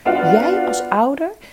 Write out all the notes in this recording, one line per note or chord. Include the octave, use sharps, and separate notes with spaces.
B3 D4 F4 F#4 F5